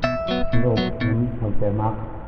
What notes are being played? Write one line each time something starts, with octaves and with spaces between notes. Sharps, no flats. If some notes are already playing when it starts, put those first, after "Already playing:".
B2 E5
F#3 B3
B2
F#3 B3
B2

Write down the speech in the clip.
โลกมันเข้าใจมัก